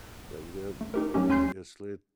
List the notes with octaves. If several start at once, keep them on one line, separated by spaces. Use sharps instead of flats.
A3
D#4 G4 A#4
F#3 G3 A3 C#4 G4
D#2 C#4 G#5 C6 G6 C7